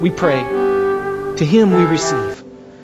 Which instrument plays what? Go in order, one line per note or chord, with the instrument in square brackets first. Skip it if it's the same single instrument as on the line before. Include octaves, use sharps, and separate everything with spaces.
[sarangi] C#4
[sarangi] B3 [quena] G4
[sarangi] E3 [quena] A4
[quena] G4